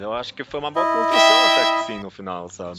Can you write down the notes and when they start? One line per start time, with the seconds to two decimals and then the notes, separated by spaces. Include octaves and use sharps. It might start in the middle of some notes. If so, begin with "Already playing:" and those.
0.76 E4 D#5
1.12 E5 G5